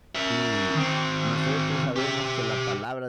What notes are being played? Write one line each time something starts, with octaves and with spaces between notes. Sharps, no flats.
A#4 E5
D#3 C4
G4 E5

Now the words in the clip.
Y nosotros sabemos que la palabra